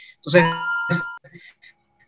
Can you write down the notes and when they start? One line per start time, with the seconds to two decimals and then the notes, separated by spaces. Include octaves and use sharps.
0.38 A#5
0.45 B5
0.52 F6